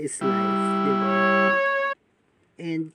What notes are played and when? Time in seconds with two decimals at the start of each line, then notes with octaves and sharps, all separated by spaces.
0.21 G3 E4
1.05 C#5